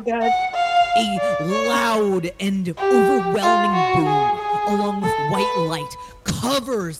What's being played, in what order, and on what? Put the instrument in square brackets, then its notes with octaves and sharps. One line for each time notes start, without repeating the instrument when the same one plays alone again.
[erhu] F#5
F5
D5
C#5
G4
F4
F#4
G#4
G#4
A4
B4